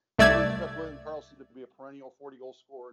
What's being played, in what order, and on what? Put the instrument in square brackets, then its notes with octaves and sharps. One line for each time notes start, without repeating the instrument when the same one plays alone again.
[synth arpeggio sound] C2 A3 D5 E6 G#6